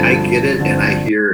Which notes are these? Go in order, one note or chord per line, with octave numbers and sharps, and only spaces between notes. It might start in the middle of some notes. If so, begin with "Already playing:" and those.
Already playing: G2 D3 F3 C4 A4 A5
G2 D3 F3 C4